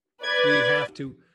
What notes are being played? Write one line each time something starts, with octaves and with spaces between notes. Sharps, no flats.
B4 D5 G#6